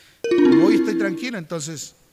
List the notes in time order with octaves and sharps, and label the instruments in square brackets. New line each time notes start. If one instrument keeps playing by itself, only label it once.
[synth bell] A#4
F4
D4
C4
E4